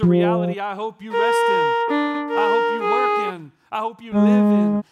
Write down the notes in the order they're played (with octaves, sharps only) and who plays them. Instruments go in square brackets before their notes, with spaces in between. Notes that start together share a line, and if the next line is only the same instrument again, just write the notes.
[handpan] F3
[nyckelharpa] A#4
D4
A#4
G#4
[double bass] G#3